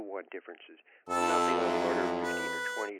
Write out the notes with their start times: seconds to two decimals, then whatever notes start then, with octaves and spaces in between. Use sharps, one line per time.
1.09 F2 A4 A5 E6
1.56 F#3 E4
2.22 B4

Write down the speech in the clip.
one differences, but nothing on the order of 15 or 20